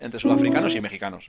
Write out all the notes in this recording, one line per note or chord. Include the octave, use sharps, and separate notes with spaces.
B2 C#4
E4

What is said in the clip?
entre sudafricanos y mexicanos.